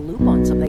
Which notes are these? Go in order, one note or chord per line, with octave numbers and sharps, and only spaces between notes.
B1 B2